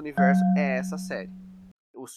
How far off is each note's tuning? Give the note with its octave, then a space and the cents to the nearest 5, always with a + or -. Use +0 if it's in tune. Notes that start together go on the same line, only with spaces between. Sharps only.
F#3 +15